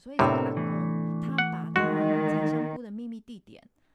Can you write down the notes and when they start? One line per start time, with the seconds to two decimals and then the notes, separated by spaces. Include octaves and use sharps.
0.19 A2 C3 B3 C4 D4 A4 A#4
0.57 E3 A3
1.38 F#5
1.76 D#3 G#3 F#4 D#5